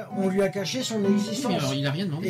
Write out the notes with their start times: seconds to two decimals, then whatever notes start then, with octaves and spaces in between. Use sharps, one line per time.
0.10 G#3 B3 F#5
0.57 D3
0.81 D#5
1.04 G#3 B3 B4
1.27 D5
1.51 F#2